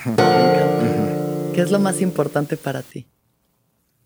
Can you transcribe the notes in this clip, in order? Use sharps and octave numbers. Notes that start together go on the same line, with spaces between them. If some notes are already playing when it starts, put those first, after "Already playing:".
D3 F3 A#4 F#5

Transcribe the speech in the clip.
Me encanta. ¿Qué es lo más importante para ti?